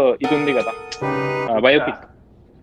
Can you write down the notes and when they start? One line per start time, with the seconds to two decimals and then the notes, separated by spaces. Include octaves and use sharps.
0.24 A4 A#4 F#5 D#6
1.02 C#3 D#4 G4 B4